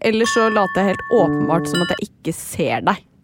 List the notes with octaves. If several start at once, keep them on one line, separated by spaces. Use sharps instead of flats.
C#6 A6
D3
F6 A6 F#7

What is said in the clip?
Eller så later jeg helt åpenbart som at jeg ikke ser deg.